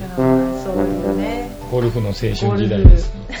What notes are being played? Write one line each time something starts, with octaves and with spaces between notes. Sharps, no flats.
C3
G2
G2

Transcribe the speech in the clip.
まあ、そういうね。ゴルフの青春時代です。